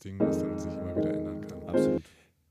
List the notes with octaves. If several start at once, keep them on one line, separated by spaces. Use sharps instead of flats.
F2 D#3 G#3 D#4
F2 D#3 G#3 D#4
D#3 G#3 C4 F4 C5